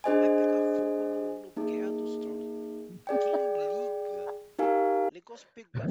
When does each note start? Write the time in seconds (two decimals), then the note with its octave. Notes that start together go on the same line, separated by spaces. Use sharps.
0.04 D4 G#4 C5 D#5 G#5
1.56 A#3 D#4 G#4
3.07 G#4 D5 G5
4.58 D#4 G4 A#4 F5 G#5